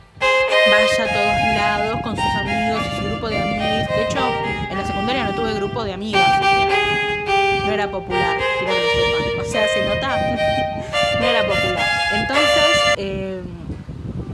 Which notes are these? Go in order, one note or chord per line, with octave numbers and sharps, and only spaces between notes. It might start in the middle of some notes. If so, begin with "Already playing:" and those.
G#4 C5
C5 D#5
F5 G#5
G5 A#5
F5 G#5
D5 F5
D5 F5
D#5 G5
C5 D#5
G4 A#4
G#4
G4
G4
G4
G#4
G4
G4 A#4
G#4 C5
A#4 D5
C5 D#5
D#5 G5
D#5 G5
D5 F5
C5 D#5
D5 F5
F5 G#5
D5 F5